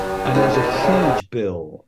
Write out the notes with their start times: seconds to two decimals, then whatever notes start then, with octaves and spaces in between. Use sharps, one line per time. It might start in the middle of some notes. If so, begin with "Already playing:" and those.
Already playing: F#2
0.25 G2
0.35 G#2
0.54 A#2
0.64 B2
0.73 C3
0.83 C#3
0.93 C3
1.02 B2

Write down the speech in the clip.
And it was a huge bill.